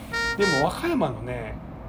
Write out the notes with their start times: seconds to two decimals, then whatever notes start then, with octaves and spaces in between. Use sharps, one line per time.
0.13 A#4
0.41 A#4